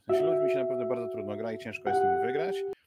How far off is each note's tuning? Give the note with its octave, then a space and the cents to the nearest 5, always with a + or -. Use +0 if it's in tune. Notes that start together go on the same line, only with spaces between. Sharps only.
F#4 +0 E5 +0
G4 +0 F#5 +0